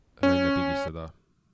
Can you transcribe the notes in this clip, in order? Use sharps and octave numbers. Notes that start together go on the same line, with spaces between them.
C#4